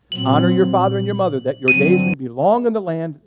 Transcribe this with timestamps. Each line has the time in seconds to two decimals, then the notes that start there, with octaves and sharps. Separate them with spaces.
0.11 A#2 F#3 C4 F#7
1.68 G2 D3 F#3 C4 D#7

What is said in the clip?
Honor your father and your mother, that your days may be long in the land